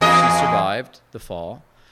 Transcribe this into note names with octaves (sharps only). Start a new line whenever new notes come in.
E2 G#4 D#5